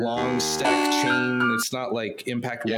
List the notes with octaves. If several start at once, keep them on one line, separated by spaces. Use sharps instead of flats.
D#2
D4 F#4 F#5
F6 G6
D6 F6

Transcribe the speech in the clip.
long stack chain. It's not like Impact Yeah.